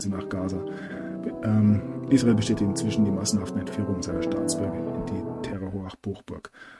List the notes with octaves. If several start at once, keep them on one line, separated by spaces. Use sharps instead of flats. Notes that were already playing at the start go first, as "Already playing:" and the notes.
Already playing: D#3
G3 D#4 G4
D#3
G3 D#4 G4
F#2
F#3 B3 E4
F#2
F#3 B3 E4
C3
E3 B3 F#4 C5
C3
E3 B3 F#4 C5
E2
C3 E3 A3
E2
C3 E3 A3
F#3
A3 C4
F#3
A3 C4
G2
E3 B3 E4 B4
G2
E3 B3 E4 B4
E2
B2 A3
E2
B2 A3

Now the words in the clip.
sie nach Gaza. Ähm, Israel bestätigt inzwischen die massenhaften Entführungen seiner Staatsbürger in die Terrorhochburg.